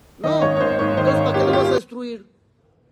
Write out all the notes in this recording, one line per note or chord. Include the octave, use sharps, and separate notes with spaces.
D#3 D#5
G#1 C#5
C#5
G#1 C5
G#2 C#5
D#3 C5
C#5
G#1
G#1 G4
F4
G4